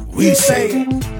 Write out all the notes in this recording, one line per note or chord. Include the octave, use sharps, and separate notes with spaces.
C#5
C#5
G#4
C4
C4